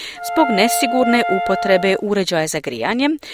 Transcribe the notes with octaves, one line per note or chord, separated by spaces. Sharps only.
A4 F5